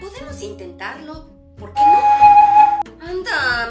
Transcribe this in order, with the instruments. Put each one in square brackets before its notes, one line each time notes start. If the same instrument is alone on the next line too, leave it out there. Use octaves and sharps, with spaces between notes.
[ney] G#5